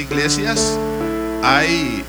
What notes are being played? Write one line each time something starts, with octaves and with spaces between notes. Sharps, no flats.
D3
A3
E4
C#4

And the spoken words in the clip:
iglesias hay